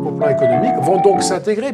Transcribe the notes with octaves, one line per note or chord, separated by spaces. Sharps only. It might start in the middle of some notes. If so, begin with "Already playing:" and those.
Already playing: C#3 F3 G#3
E5
E5
E5
F3 A#3 D#4 F#5
F#5
G5
G5
F3 A3 C#4 E4 F#5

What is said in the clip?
au plan économique, vont donc s'intégrer,